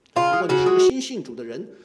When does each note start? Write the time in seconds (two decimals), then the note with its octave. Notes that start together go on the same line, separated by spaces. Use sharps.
0.16 C#3 F4
0.33 G#3
0.49 C#3 F#4
0.66 G#3